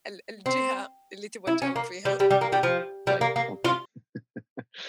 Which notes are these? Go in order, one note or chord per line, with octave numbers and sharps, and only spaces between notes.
C4
E4
C#4
A#3
G3
G3
G3
A#3
G3
F3
G3
A#3
A#3
F4